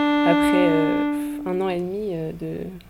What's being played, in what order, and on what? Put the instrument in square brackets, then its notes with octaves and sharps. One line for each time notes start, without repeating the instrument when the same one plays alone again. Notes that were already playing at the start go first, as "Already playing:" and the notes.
Already playing: [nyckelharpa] D4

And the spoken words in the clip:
après euh, un an et demi euh, de